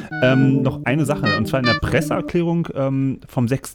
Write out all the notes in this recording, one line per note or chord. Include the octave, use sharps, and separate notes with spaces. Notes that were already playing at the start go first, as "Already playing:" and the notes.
D#3 F#5
A3
D3
D3
D3
G3
D#3 D#5
D#3
D#3 D5
D#3
D4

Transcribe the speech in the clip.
ähm, noch eine Sache. Und zwar in der Presseerklärung ähm, vom 6.